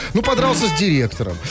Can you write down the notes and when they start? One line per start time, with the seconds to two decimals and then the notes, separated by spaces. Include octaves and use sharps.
0.24 B4
0.38 E3 D4
0.61 A4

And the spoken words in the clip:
Ну, подрался с директором.